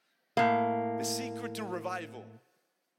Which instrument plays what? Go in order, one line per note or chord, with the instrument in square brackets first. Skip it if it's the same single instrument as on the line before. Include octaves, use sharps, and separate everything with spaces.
[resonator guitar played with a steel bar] A2 A#3